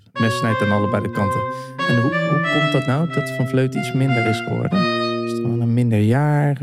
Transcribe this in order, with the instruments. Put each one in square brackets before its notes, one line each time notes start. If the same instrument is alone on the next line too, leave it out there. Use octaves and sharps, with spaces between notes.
[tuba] B2 [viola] C#5
[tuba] C3 [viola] C5
[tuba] A#2
[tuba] B2 [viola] C5
[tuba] C3
[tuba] F3 [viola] C#5
[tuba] E3 [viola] D5
[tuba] D3 [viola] E5
[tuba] C3
[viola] E5
[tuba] B2 [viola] F5
[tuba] A#2 [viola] F5
[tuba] A#2 [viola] D#5